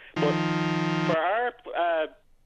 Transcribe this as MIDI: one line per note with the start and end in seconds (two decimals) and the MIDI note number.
0.16 1.13 51
0.16 1.13 53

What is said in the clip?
But for our uh,